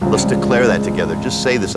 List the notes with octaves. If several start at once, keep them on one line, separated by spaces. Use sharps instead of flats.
C#2 C#3 F3 G3
G#3
G#3
G#3